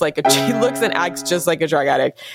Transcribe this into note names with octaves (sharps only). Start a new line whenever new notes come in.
C#3 E5 G5